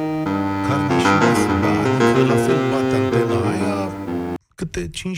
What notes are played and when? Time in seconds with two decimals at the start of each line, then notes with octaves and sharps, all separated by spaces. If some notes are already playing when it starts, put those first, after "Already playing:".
Already playing: D#3
0.25 G2
0.89 F2
1.05 G2
1.21 A#2
1.34 G#2
1.48 G2
1.62 G#2
1.85 C3
2.00 A#2
2.14 C3
2.28 A#2
2.48 C3
3.12 A#2
3.28 A#2
3.43 G#2
3.59 G2
4.07 F2